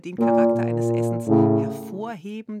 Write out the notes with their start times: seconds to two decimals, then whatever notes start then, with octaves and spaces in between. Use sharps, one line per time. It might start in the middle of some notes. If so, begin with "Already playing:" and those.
0.18 A#2
0.54 A#2
1.27 A2 C#3